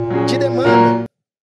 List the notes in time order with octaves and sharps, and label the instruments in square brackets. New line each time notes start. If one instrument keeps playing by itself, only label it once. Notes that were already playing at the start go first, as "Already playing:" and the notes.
Already playing: [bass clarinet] A#2
[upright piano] F#3 C#4 G#4
[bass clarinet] A#2 [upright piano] F#3 A#3 F#4 A#4